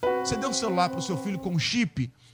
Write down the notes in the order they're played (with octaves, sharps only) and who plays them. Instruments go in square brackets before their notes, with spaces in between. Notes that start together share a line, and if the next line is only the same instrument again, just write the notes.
[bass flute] C4 [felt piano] F#4 B4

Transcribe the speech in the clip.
Você deu um celular para o seu filho com chip?